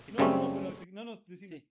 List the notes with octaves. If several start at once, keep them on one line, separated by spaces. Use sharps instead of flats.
F#2 C#3 G3 A3 C4 C#4